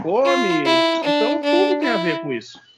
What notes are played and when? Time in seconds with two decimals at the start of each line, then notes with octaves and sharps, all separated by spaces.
0.25 F4
0.65 E4
1.04 D4
1.44 D4
1.83 E4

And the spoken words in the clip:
come. Então tudo tem a ver com isso.